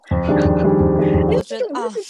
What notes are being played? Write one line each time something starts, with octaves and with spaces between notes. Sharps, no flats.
F2
D#3 G3 D4 G#4
F2
D#3 G3 D4 G#4
F2
D#3 G3 D4 G#4
F2